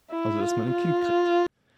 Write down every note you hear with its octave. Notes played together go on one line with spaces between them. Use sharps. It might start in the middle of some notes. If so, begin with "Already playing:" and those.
E4
F4
F4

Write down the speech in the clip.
Also dass man ein Kind kriegt.